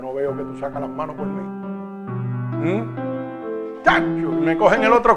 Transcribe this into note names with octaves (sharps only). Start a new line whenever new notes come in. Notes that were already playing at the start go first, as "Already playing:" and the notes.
C3
C3
G3
G3
B2
E4
C4
A3
E3
E4
C4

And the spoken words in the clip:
no veo que tú sacas las manos por mí. ¿Mm? Chacho, y me cogen el otro